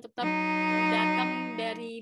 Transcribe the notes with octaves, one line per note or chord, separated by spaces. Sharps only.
F#3 D#4